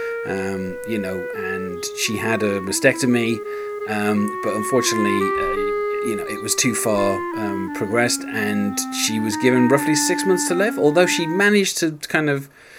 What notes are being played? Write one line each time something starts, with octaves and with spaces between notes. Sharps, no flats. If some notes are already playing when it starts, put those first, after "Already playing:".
Already playing: A#4
B4
A4
G#4
F#4
D#4
E4
E4
G4
G#4
G#4
G#4
A4
G#4
F#4
F4
G4
G#4
G4
G4
F4
E4
D4
C#4
C4
D4
D#4
D#4
D4
C4
C#4
D4
D4
D#4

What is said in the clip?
um, you know, and she had a mastectomy, um, but unfortunately, uh, you know, it was too far um, progressed, and she was given roughly six months to live. Although she managed to kind of